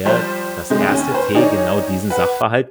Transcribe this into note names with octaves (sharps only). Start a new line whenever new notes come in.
F3 G3 C5
C3 G#3
D#2 C#4
B4 C5
D#3 D#4 G#4 C#5 D5
B4 F#5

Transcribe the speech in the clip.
ja das erste T genau diesen Sachverhalt